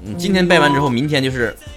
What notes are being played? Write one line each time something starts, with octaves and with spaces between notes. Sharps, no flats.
F3
B3 F4 F#4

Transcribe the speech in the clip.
今天背完之后，明天就是